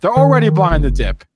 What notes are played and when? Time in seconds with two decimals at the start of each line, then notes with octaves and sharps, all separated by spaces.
0.17 D#3
0.71 F#1